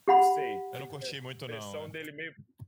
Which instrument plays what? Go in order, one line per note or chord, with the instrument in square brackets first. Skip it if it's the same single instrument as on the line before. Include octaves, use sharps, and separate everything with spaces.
[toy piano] G4 F#5 B5